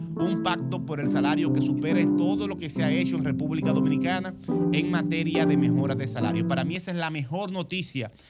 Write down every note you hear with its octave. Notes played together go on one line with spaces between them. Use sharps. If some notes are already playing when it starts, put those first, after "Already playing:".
Already playing: E3 A3 E4
A3 E4
C3
G3 B3 D4 F4
C3
G3 B3 D4 F4
F2
C3 G3 C4
F2
C3 G3 C4
G2
F3 B3 D4 G4
G2
F3 B3 D4 G4
A2
F3 B3 E4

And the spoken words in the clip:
un pacto por el salario que supere todo lo que se ha hecho en República Dominicana en materia de mejoras de salario. Para mí esa es la mejor noticia